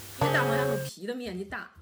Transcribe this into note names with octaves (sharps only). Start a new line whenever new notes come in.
C#3 F#3 A#3 C#4 D4 G#4 C5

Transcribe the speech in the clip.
因为大胖丫头皮的面积大。